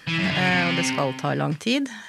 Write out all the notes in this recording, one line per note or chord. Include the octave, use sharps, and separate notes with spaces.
E3
F#2
D3
C#3
C3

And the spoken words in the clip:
Eh, og det skal ta lang tid.